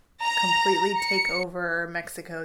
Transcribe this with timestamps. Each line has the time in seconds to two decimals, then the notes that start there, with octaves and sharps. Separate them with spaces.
0.22 A#5
0.98 C#7